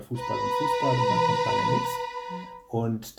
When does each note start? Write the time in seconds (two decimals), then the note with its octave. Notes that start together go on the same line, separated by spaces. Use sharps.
0.17 B4 A#5 B5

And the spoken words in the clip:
Fußball und Fußball und dann mhm, kommt lange ja. nichts. Und